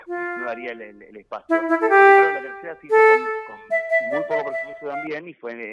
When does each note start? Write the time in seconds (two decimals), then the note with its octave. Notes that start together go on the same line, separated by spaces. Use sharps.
0.08 F4
1.49 E4
1.69 E4
1.81 A4
1.90 G4
2.90 A4
3.71 E5
3.90 E5
4.11 D5
4.30 E5
4.51 E5
4.91 F5